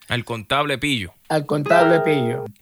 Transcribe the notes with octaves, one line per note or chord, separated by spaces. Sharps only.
G#4 A#4 E5 G5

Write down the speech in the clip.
Al contable pillo. Al contable pillo.